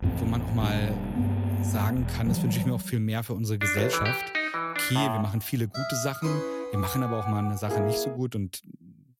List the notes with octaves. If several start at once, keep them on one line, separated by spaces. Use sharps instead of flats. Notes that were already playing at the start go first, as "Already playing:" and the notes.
A1 F2 B3 C4
F1 A#2 G3 D4
G2 A#3 B3
E1
E3 F#3 G3
D4
A1
E3
G4
D#4
E3
D4
A2
E5 D#6 F6
C#4 E4 B4 F#5 C6 D#6
F#5 G#5 D6
A#3 E4 G#4 G#5